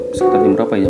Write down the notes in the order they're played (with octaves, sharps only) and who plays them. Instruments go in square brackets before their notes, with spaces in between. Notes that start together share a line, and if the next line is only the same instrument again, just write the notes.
[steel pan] F#4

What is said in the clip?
sekitar jam berapa ya?